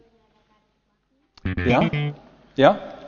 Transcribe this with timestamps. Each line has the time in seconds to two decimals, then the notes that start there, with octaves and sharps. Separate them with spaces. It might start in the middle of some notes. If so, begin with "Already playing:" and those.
1.45 F#2
1.57 F2
1.69 C3
1.81 E3
1.93 D3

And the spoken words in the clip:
Ja? Ja?